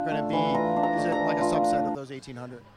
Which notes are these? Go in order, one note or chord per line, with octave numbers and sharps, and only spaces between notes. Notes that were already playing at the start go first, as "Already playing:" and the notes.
Already playing: D4 F4
A3
E3
F4 A#5
D4
A#5
A3
A#5
E3
F4
D4